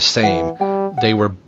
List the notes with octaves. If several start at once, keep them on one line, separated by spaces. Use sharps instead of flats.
E3 F#5
G3 G5
F#5